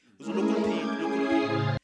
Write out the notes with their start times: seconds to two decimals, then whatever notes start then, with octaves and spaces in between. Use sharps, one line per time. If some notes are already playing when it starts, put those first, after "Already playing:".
0.20 G#3 A3 C#4 E4 G#4 A#4
0.63 D6 G6 G#6
0.96 C#4 E4 G#4 G#5 D#6 C7
1.40 A2 C#3 G#4 C5 F6 A6